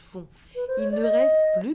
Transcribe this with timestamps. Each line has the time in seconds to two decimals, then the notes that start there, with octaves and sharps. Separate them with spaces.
0.55 B4
0.68 C5
0.79 C#5
0.92 D5
1.04 D#5